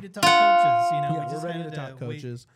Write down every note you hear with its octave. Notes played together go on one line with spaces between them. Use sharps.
F4 F#5